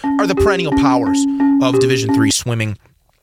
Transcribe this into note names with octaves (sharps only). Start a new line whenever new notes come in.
C#4
G4
C#4
C#4
C#4
G4
C#4